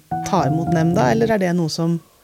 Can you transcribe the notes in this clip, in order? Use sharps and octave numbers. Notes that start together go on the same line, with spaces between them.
E3 F#5
C#3 F5
E3 F5
C#3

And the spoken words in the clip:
ta imot nemnda, eller er det noe som